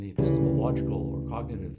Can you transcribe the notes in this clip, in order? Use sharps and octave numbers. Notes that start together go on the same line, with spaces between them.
D2 C#3 E3 G3